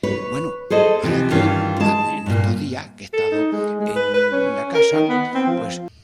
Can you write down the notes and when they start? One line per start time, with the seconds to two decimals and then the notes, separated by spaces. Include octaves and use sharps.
0.03 B4 C#5
0.70 G#4 A4 C5 D#5
1.03 C3 E3 F3
1.31 G2 D#3 E3 C#4 F4
1.80 G#3 A5
2.26 G2 A#2
3.13 A4
3.32 D#4
3.52 G#3
3.80 G#3
3.96 B4
4.14 B4
4.32 C#4
4.74 A#4
4.92 D#3
5.09 B3
5.34 C4
5.47 F3